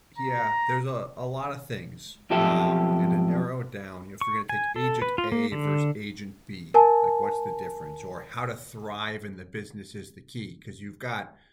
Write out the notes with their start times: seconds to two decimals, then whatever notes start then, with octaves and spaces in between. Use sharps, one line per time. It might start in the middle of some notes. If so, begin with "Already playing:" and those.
0.18 A#5
2.30 B1 F2 F3 G4 A4 E5
4.21 C#6
4.49 G#5
4.76 A4
5.02 B4
5.18 F4
5.32 A#3
5.52 D3
6.74 A#4 G#5 A5